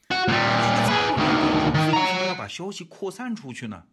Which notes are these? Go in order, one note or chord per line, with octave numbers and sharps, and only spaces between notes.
F#4
A#2 G3
G#4 B4
D2 D#3
D#3
F#5 A#5